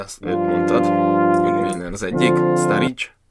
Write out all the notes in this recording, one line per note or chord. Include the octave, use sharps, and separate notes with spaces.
G2 F3 D4 F4
D3 F3 C4 F4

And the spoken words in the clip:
azt őt mondtad, hogy. Miller az egyik, Sturridge,